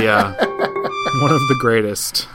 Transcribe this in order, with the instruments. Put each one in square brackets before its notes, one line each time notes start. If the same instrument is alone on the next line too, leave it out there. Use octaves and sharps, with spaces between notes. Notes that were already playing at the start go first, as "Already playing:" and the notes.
Already playing: [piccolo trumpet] G5
[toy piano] C5
G4
G4
G4
[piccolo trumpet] D6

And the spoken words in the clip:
yeah, one of the greatest